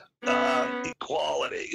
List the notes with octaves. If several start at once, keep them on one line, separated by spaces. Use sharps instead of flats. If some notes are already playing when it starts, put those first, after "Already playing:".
B3 C#4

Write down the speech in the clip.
uh, equality.